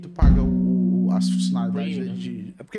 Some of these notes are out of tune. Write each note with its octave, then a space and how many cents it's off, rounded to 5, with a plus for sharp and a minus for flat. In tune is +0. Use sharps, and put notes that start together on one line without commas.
F#3 +0 B3 +0